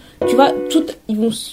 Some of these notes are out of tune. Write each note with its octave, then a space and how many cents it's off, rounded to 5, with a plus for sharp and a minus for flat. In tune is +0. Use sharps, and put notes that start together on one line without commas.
D4 +0 F#4 -35 B4 +0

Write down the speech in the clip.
tu vois, tout, ils vont,